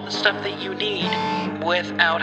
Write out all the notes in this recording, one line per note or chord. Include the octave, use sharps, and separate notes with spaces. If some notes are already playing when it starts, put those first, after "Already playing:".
G#2
B3
F#3 A3 A5